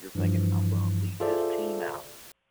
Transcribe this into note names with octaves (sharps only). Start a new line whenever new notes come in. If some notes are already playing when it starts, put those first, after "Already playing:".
G2 E3 F3
F4 G#4 A4 C5 D5 E5